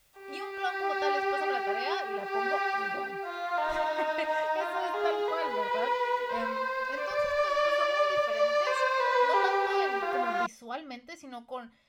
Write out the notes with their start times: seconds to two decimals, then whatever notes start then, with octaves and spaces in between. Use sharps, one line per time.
0.20 G4
2.23 G4
3.24 F4
3.58 D#4
4.26 D#4
4.60 F4
4.94 G#4
5.27 B4
6.29 C5
6.97 D5
8.32 D5
8.66 C5
8.99 B4
9.33 G4
9.68 G4
10.02 F4